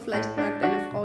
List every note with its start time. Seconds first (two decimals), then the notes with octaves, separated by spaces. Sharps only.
0.13 A2
0.38 D4
0.63 D4 F#4